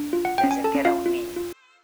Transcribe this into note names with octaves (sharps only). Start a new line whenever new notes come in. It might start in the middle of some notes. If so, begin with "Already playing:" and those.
Already playing: D4
F4
F#5
G5
C#4
G#5
A4 A5
C#4
F4 F5
F4
F4